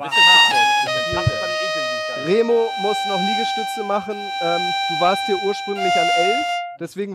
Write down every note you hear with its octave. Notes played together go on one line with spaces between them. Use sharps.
A#5
G#5
D#5
G5
G5
F5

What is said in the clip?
bisschen Fitness, bisschen Fast bei den Ekelsüßigkeiten. Remo muss noch Liegestütze machen. Ähm, du warst hier ursprünglich an elf, deswegen